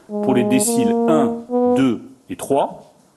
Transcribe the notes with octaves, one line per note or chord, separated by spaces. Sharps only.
G#3
A#3
B3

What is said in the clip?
pour les déciles 1, 2 et 3